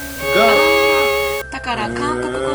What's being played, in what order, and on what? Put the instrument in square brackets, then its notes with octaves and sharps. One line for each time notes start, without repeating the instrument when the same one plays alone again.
[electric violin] G#4 C#5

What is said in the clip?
がだから韓国語